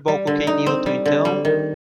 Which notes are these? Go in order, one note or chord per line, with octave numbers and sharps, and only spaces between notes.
G3
D3
D#4
C4
G3
D3
G3
D#3